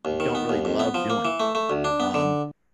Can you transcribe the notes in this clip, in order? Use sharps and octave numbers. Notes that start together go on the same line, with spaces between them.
D#2
D#3
B3
D#2
F2
B3
F3
A#3
E3
A3
A3
D2
D4
B3
D3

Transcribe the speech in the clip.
you don't really love doing, um,